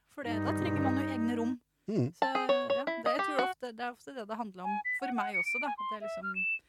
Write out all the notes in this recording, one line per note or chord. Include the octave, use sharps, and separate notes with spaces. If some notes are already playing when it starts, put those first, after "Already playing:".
G2 G3 D#4
A5
G#4
C#5
C#5
E4
D#5
G4
F#4
G#5
B6
F#5
F#5
C#7
D7
G#5
C6
E5
F6
E7